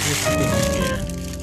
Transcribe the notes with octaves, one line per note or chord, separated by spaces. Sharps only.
D#2 D3 F3 A#3 D4 D#5
C#5
C5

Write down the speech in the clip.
cuma satu kan Iya.